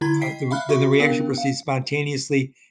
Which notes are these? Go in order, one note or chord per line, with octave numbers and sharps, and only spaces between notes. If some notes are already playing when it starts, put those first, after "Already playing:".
D3 E4 A#5 B5 G#6
D#5 G5 B6 C7
E5 F5 B5 F6 F#6
F#4 E5 B5 C#6
B3 D4 A#4 F5
F5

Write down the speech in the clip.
uh, the, then the reaction proceeds spontaneously